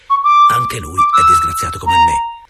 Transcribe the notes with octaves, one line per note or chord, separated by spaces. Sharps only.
C#6
D6
D6
E6
A#5